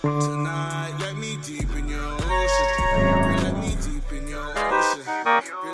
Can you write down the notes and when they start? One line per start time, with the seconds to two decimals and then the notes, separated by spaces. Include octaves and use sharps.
0.04 D3 C6 D6
2.30 C#5 A#5
2.92 G#1 F#2
4.55 G#3 G#4 D5 D#5 F5
4.70 D#4 G4 B4 C5
5.07 D#4 F#5
5.26 A#3 A#4 D5 G5 C#6 D#6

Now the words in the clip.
tonight, let me deep in your ocean. Girl, let me deep in your ocean. Girl,